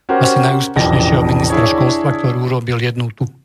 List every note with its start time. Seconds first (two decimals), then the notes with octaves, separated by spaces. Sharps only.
0.09 C#4 F#4 G4 A#4 C5
0.76 E1 A1 F2 E3 G4 A#6
1.50 D4 E4 G#4 C#5